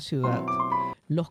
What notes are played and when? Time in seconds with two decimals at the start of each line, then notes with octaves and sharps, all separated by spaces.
0.24 B2 F#3 C4 E4 C6
0.48 D6
0.60 C6
0.72 B5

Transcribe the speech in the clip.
ciudad. Los